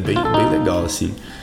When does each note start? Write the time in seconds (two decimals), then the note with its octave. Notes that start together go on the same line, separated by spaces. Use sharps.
0.16 F4
0.25 A4
0.34 D#4